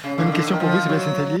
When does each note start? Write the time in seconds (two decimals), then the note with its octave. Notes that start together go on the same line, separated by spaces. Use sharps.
0.04 C#3
0.18 D3
0.26 D#3
0.32 D3
0.47 D#3
0.60 F3
0.89 F#3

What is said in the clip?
Même question pour vous, Sébastien Tellier.